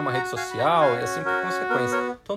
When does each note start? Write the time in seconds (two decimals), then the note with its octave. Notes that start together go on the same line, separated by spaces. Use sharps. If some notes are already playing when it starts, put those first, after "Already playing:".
Already playing: F#4
0.14 F#5 A#5
0.36 F#4 F5 G#5
0.51 B5
0.58 F#5 A#5
0.76 F#5
0.81 C#4 F5 G#5
1.25 F#4 A#4
1.70 B3 A#4
1.92 A#4 C#5